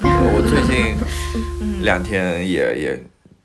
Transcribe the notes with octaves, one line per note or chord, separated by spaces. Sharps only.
G#1 D2 F4 C6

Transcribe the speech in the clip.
呃我最近嗯两天也也